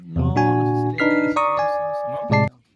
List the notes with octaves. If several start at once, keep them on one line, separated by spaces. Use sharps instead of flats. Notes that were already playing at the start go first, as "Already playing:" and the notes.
E2 C3
A#2 D4 F#4 G#5
D4 D#4 B4 F6 B6 C7
D5 A#5 C#6 D#6
D5 G#5
A2 C3 G#3 D5 A5 C7